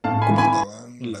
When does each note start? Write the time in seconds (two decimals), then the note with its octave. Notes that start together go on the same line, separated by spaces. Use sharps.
0.04 A2 F5 A5
0.21 G#5 B5
0.30 E3
0.38 G#5 B5